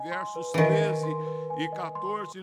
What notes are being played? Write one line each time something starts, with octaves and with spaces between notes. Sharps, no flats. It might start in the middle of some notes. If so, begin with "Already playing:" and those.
Already playing: D#5 G#5
C6
B4
D#3 E3 G#5
D#5
C6
B4
G#5
D#5
C6